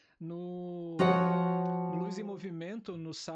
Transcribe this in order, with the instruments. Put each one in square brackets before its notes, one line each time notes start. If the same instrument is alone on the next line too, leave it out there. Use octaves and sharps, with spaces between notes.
[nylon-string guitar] F3 F#4 C#5 F#5